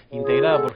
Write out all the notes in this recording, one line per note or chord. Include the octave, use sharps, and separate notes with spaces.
C#3
F4 G#4
G#3 F#4 A4